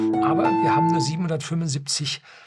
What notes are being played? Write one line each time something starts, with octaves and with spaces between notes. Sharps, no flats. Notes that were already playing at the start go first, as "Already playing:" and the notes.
Already playing: A2 A3 E4
F#5
A5